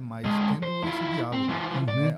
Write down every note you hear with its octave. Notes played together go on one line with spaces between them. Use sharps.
D3 G#3
C5
E4 F4
C4
E3 F3
D5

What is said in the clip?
Mas tendo esse diálogo, uhum. né?